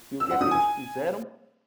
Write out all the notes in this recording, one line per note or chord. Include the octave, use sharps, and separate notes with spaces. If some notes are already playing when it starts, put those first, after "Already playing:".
E6
F#5
D#6
G#5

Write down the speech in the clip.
E o que é que eles fizeram?